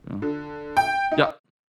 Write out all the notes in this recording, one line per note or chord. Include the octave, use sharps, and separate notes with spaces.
D3
G5
D#4